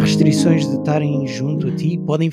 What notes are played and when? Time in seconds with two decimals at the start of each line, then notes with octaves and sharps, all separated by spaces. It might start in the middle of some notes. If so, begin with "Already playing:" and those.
Already playing: G#2 D#3
0.20 D#4
0.36 C#4
0.47 C4
0.73 C4
1.13 C4
1.53 F#2 D#3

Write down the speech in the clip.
restrições de estarem junto a ti. Podem